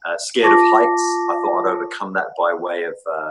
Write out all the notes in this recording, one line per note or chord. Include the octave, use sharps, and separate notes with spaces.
F4 A5 C#6 D6 A#6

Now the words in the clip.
scared of heights. I thought I'd overcome that by way of